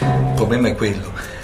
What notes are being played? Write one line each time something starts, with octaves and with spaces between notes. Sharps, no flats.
C2